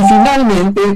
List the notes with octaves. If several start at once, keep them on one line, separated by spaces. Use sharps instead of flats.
G5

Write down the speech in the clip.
finalmente